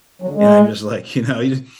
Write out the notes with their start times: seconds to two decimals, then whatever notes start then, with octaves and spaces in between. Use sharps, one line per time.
0.22 F#3
0.28 D3
0.35 G#3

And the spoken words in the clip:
and i'm just like you know you,